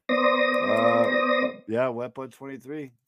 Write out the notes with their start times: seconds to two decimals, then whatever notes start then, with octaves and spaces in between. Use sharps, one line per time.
0.09 B3 C5 D5 D#6 A#6